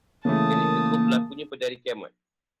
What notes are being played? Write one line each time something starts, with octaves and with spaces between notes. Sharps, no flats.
C#3 E3 A3 A#3 A5 D#6